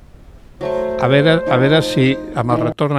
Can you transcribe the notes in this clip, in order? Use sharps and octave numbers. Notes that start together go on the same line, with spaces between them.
F#3 A3 C5 C#6
F3 D#4
D#3 E3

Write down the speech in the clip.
a veure, a veure si amb el retorn